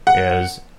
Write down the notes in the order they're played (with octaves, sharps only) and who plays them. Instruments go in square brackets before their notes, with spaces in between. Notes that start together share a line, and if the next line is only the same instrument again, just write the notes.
[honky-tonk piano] F#5